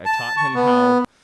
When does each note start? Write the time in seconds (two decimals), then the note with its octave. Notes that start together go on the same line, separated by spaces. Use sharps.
0.06 A5
0.37 C#6
0.55 B3